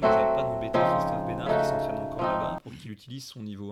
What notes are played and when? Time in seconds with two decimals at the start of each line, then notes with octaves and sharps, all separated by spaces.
0.02 F#3 A3 C4 F#4
0.74 C#3 F3 C4 D#4
1.46 C#3 A3 D#4 F#4
2.19 F3 C4 D#4